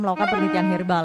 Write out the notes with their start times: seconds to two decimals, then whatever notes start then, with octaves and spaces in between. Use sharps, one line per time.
0.16 D#4
0.22 F5
0.27 F#5
0.32 G#4
0.37 D#4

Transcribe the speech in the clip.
melakukan penelitian herbal